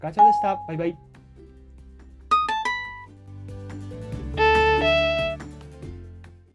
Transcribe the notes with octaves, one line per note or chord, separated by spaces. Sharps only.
G#5
D#6
A5
B5
A4
E5